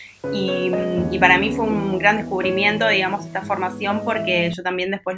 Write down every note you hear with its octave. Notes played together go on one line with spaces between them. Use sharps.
C#3 B4
B3 C#5
G#3 D#5
D#2
C#3
B3
E3
E4
B3
A2 C#5
E3
C#5
E4
E3
G#2
B3
G#2 D#5
E3 E5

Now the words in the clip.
Mm, y, para mí fue un gran descubrimiento, digamos, esta formación porque yo también después